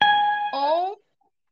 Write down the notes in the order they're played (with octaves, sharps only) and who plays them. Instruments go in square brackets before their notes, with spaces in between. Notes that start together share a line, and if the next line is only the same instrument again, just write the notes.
[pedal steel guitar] G#5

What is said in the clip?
ou